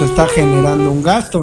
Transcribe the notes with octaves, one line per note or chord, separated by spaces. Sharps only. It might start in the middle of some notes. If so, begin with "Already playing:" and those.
Already playing: F#4
B4
A#4
G4
F#4
G4
G4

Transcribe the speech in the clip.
está generando un gasto,